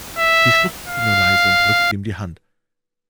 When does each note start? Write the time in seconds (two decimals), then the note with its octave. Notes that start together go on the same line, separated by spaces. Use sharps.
0.18 E5
0.88 F5